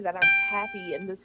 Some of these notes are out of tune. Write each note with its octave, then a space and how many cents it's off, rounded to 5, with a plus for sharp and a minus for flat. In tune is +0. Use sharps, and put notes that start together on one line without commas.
G5 +10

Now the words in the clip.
that I was happy and this